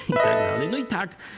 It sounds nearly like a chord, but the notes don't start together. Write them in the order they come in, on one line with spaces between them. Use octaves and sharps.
B4 E5 D#5 A4